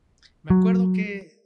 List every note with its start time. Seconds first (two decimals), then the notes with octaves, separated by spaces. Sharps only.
0.50 F#3